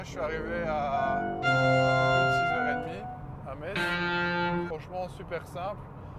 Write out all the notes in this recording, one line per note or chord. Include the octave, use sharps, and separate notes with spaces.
A1
G1 F5 F#5
C3 F5
B3 F#5
F3